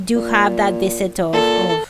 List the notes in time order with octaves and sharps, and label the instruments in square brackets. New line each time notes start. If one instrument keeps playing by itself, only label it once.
[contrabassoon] A#2
[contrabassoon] A#2 [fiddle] A4